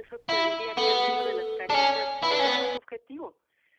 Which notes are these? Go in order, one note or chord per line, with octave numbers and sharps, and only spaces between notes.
E4
B3 A4
B4
A4
D4
C#4
E4 B4
D4
C#4
B3